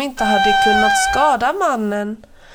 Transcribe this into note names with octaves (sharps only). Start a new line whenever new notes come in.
G5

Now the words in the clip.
inte hade kunnat skada mannen,